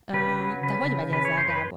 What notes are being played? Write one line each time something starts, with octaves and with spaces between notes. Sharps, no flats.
C#3 B4
F#3
C#3 B4
C#3
C#3 B4
C#5
F#2 C5
B4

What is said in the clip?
Te hogy vagy ezzel, Gábor?